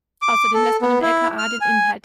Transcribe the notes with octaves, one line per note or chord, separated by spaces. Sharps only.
D6
A4
B3
E4
F6
G#5